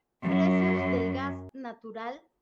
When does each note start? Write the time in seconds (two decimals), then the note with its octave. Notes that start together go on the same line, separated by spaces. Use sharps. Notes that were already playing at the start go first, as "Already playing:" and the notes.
0.23 F#2